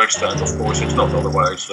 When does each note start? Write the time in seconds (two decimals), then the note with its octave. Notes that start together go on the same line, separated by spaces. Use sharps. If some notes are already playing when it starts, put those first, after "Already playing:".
0.14 F#2 F#4 D#5
0.34 D#2 D3
0.66 C#3 F3 A4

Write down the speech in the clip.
extent, of course, it's not. Otherwise,